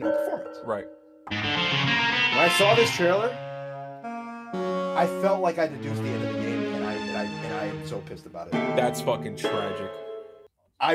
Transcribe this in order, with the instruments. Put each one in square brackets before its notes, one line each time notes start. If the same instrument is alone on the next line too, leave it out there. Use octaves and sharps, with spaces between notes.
[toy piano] D#4 B4 C#5 D5
B4
[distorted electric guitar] G#2
D3
F3
C#3
A#3
A#3
B3
A4
F4
C#3
C3
[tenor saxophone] C#3
A#3
[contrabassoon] F#3 [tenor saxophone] C#4
[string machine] A2
C#4
G#3
A5
D#3
[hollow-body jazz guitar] D#2 B2 G4 A4 E5 F5
G#4 A4 C5 C#5 E5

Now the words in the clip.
know performance. Right. When I saw this trailer, I felt like I deduced the end of the game, and I and I and I am so pissed about it. That's fucking tragic. I